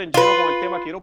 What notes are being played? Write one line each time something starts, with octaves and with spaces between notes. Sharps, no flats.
F4 B4